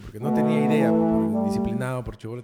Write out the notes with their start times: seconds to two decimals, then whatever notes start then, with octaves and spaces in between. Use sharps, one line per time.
0.22 B2 A3
0.76 E3
1.32 G3